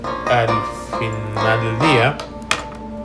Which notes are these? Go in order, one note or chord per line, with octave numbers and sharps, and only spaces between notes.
F3 A#3 C#4
D#5
F3 A#3 D5
F3 A#3
F3 A#3 C#4
D#3 G3 C4 D#4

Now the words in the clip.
al final del día,